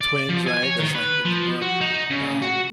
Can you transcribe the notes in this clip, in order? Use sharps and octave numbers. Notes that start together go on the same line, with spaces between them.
D5
F3
G#5
C#5
D#3
B4
F3
F#4
D#4
C#3
F#4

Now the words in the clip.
twins, right? Just like in the book. Um,